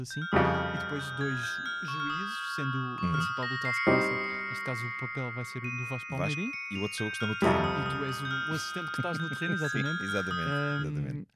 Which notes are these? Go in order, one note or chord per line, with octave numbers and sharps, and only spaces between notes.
G6
F6
F2 C#3 G3 D#6
F6
F6
G6
G#6
G6
F6
C#6
F6
D#6
C#6
F6
D#6
A#6
C7
C#7
G3 C4 D#4 G4 C7
D#7
D#7
C#7
F7
G6
F6
F2 C3 G3 D#6
D#6
D#6
D#6
G6
F6
G6
G6
G#6
F6
F6
D#6
D#6